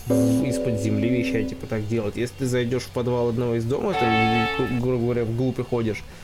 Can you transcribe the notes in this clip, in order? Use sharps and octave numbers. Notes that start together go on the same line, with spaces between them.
C4 F#4 G#4 B4 C#5 D5
C#4 A4 F#5